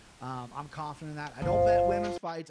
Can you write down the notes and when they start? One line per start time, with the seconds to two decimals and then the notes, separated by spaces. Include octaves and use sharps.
1.42 G1 D2 F3